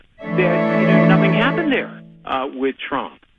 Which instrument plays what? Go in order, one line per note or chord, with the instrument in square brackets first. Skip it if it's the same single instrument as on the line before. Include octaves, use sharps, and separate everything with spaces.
[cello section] E3 A3 D4 A4 C#5 E5